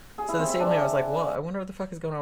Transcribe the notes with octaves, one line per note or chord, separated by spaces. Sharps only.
G#4
E4
C4
E5
D4